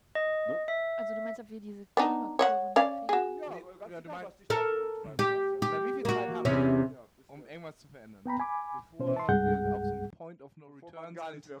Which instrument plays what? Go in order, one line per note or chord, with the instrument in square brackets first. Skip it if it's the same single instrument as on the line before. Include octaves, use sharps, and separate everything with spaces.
[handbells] D#5
E5
[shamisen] B3 D4 D#4
C#5 D#5 F#5
C#4 D5 F5
F#4 G#4
[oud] A4 A#4
G4
G4
A#3 F#4
E2 C3 C#4
[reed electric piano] B3 G5 A#5 B5
G#5 B5 D6
B2 C#4 C5
A5 C6
C2 G2 G#3 G#4 F#5 G6